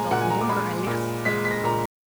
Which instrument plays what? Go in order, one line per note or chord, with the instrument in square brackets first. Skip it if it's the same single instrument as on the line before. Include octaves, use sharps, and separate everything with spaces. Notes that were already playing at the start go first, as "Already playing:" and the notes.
Already playing: [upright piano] A#2 G#3 G#5 A#5
A#2 F#5
G#5
A#5
D6
G#3 B5
A#2
G#3 B6
B6
A#6
A#2 A#5